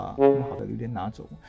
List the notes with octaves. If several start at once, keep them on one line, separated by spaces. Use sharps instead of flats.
C#3